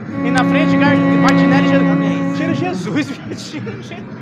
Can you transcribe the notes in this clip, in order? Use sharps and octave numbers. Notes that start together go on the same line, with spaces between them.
F3 C#4